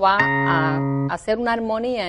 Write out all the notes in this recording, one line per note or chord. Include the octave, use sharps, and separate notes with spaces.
C#3 A#5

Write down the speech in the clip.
va a hacer una armonía